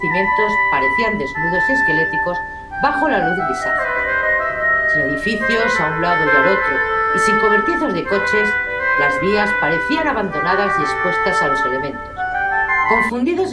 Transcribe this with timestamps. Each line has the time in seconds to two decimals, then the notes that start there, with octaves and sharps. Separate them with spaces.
0.01 B5
0.11 A5
0.22 B5
1.35 A5
2.71 G5
2.88 G5
3.04 G5
3.21 F#5
3.39 E5
3.62 D#5
3.79 C5
3.84 B4
4.07 C5
4.23 D#5
4.40 E5
4.57 D#5
5.41 C5
5.59 B4
5.75 A4
6.09 A4
6.26 C5
6.43 B4
6.60 A4
8.06 C5
8.12 B4
8.68 B4
8.79 C5
8.96 C5
9.30 B4
9.46 B4
10.31 G4
10.49 F#4
10.65 G4
10.82 A4
12.18 F#5
12.34 G5
12.51 A5
12.69 C6
12.85 B5